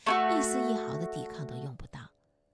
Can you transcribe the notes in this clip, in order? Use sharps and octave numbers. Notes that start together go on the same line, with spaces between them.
A3 E4 F#4